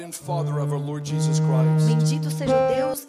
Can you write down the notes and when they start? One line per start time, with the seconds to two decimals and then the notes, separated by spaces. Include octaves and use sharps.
0.24 D3
1.09 D#3
2.48 C4